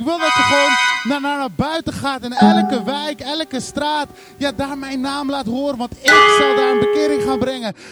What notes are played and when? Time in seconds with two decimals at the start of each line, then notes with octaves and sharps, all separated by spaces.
0.18 F#5 B5 C6 D#6 G6
2.37 G#3 F#5 G#5
6.08 A3 G#4 G#5 D6 F#6 B6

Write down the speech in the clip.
wil dat je gewoon naar, naar buiten gaat. En elke wijk, elke straat, ja, daar mijn naam laat horen. Want ik zal daar een bekering gaan brengen.